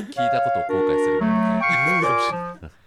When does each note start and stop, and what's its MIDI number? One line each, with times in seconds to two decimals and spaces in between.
0.17 0.63 73
0.17 0.63 77
0.69 1.19 62
0.69 1.19 66
0.69 1.19 70
1.20 1.61 54
1.20 1.61 57
1.61 1.97 77
1.61 1.97 79
1.61 1.97 85
2.02 2.29 65
2.02 2.29 70
2.02 2.29 74
2.02 2.29 80
2.02 2.29 86
2.30 2.50 53